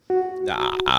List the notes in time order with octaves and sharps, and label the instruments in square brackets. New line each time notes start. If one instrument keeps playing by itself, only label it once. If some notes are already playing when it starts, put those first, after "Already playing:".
[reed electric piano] F#4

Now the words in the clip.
Ja,